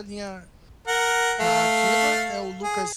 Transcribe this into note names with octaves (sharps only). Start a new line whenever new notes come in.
A#4 F#5
A3 F5
G#4